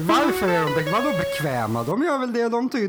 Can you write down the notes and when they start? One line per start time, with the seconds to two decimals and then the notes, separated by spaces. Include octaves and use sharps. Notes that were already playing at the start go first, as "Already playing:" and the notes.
0.09 E4
0.22 E4
0.29 F#4
0.48 A4
0.67 B4
0.87 C#5